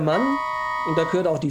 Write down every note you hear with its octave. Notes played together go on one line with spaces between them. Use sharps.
D#5 A#5 B5 C#6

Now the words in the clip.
Mann, und da gehört auch die